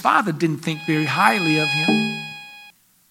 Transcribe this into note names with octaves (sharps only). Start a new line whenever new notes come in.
G#5
D#3 A3 G4